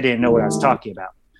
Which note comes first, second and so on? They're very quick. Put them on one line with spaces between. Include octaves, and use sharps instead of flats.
E4 G#3 D#3 G4 A3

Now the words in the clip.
didn't know what I was talking about.